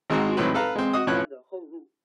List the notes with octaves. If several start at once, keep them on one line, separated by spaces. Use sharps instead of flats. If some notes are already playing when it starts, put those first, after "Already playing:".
G#1 G#3 C4 F#4 A#5
G#1 A2 F#3 C4 B4
A4 B4 F5 A#5
G#3 C4
F#4 D#5 D#6
A2 F3 C#4 B4 C#5 F#6